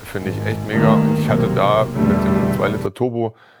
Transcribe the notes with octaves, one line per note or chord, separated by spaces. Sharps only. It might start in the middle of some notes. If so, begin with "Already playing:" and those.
G#1 G#2
G1 G2 D#3 A3 A#3
B1 C3 A#3
F1 E2 B2 D3 G3 A3